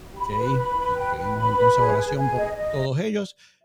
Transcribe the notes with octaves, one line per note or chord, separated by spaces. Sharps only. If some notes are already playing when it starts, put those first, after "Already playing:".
B5
B4
B5
B4
G5
B4
B5
B4
G#4
G#4
G#4
D#5
D#5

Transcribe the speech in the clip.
Okay. Pedimos entonces oración por todos ellos.